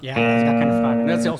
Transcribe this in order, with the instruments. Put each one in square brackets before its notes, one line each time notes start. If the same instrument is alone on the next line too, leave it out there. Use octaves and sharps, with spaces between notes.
[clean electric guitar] A#2